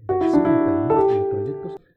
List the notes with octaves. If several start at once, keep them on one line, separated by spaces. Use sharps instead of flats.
F#4
E4
D4
E4
A4
G4